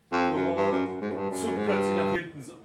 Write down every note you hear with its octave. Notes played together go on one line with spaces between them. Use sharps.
F2
F#2
G2
F#2
F#2
G#2
F#2
G2
F#2
F#2
G#2
G2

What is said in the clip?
Laurent zuckt plötzlich nach hinten so.